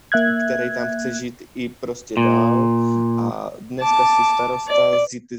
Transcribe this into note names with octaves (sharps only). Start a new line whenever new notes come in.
A#3 E5 F#6 G#6
A#2
A5 D6
D5